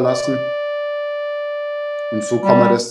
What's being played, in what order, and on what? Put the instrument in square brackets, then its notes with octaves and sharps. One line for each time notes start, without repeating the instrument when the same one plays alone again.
[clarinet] D5
[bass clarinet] G3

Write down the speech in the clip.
lassen. Und so kann man das